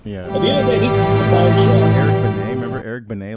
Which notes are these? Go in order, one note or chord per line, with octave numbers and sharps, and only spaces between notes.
G#1 A2 E3 G3 G4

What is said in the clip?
yeah. At the end of the day, this is just a clown show. Eric Benet, remember Eric Benet?